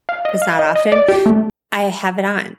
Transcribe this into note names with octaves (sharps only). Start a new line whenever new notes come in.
F5
D#5
F5
D#5
D#5
D5
G4
A3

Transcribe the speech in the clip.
is not often i have it on.